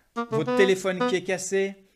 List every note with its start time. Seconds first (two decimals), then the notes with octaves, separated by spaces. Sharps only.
0.17 A#3
0.32 A3
0.47 B3
1.00 B3